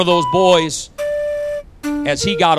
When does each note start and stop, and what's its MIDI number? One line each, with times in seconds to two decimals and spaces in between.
0.10 0.63 83
0.98 1.58 74
1.83 2.14 62
2.20 2.38 70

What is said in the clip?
of those boys, as he got